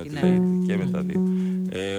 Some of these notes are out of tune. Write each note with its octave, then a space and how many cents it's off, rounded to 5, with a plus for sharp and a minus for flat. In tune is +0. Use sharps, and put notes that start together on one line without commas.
F#3 -30
F#3 +0